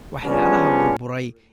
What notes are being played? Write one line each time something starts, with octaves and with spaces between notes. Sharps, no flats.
C#3 F3 G3 B3 C#4 D4